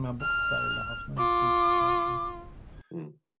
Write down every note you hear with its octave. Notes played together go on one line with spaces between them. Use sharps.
F6
F4 D6